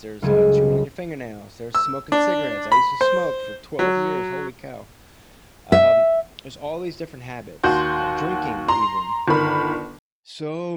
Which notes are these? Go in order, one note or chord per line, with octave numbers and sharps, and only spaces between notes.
F#1 C#2 G3 G#3 A4 G#5
E6
D4
B5
C5
F#3
E5
D#2 F#4 C6 G6
A#5 C6
G1 D#3 A#4 B5